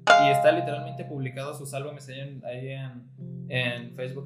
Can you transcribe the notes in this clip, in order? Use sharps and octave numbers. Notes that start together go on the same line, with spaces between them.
G#3 F5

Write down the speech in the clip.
Y está literalmente publicado sus álbumes ahí en, ahí en, en Facebook.